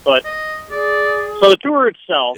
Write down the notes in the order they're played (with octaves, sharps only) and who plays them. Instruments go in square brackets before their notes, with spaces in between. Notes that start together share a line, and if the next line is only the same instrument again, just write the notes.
[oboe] D#5
[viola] G#4 [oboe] D5